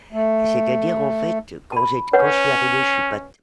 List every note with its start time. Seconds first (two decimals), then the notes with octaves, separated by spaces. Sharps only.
0.13 A3
1.72 A5 B5
2.13 C#4 B4 C#5 F#5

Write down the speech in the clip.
C'est-à-dire en fait, quand j'ai, quand je suis arrivée, je suis pas